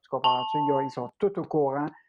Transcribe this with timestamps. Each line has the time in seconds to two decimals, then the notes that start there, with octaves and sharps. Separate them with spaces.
0.24 A5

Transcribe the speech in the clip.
Tu comprends-tu? Ils, ont- ils sont tous au courant